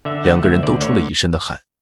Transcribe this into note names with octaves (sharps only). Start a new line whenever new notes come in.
D3 E5
A3 F#5
D2 E5
D2 D5
D3 C#5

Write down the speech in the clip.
两个人都出了一身的汗，